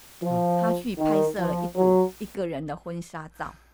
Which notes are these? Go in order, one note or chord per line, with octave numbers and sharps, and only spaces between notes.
F3
D#3
F3
F#3